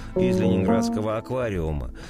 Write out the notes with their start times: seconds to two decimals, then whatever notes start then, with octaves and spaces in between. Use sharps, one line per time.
0.16 F#3
0.42 F#2
0.68 A#3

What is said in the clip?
из Ленинградского аквариума,